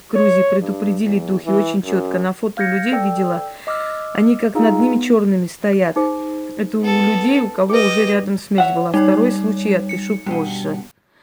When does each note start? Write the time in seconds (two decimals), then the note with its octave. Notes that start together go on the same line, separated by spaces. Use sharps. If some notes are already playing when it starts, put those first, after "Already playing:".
0.15 C#5
0.61 G2
1.03 E2
1.45 E3
1.84 F#2
2.57 F5 F6 G6 G#6 A#6 C#7
2.92 A4 D5 G5 E6
3.67 D#5 D6 E6 F6
4.55 D#4 F4 G#4 F5 A#5
4.80 B3
5.96 D#4 G#4 C5
6.81 B3 A4
7.70 G4 G#4 B4 D#5
8.58 C#5 E5 F#5
8.94 G3 D#4 C#5
9.89 C#7
10.26 G2 B2